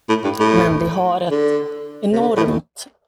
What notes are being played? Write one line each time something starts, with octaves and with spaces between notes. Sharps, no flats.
A2
G2
A2
D3
C3
D3
A2